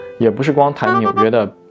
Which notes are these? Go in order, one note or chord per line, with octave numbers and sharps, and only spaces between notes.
F#4
G4
G4
G4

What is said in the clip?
也不是光谈纽约的